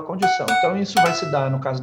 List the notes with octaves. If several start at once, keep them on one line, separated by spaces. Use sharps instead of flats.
F#5
F#5
F#5
E5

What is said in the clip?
condição. Então, isso vai se dar no caso